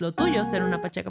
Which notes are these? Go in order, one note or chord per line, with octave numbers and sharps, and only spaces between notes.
C2 A#3 F#4 G#5
G#4